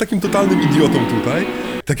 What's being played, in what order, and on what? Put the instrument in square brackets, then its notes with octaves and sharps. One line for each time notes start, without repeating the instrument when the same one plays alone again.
[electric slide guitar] F2 C3 F3 A3 [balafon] C#4
[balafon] C#4
D4
[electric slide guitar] F2 C3 F3 A3 [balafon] D#4
[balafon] E4
[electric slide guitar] A#2 F#3 B3 [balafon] D#4
[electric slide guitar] A#2 F#3 B3
F#3 B3